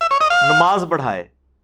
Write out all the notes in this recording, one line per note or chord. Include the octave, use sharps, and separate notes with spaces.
E5
C#5
D#5
F5